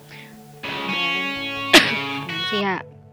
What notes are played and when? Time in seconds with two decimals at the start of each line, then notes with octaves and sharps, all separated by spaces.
0.64 C#2 C#3
0.89 C#4
1.84 C#3
2.30 F#4